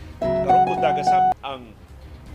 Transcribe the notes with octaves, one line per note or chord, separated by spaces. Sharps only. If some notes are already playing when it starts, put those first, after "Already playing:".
E2 C#3 F#3 E5
F#5
G#5
F#5
F#5